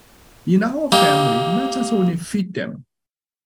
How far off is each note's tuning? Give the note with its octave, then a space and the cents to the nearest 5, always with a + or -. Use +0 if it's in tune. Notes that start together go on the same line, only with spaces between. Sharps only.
A#3 +0 D#4 +30 G4 +0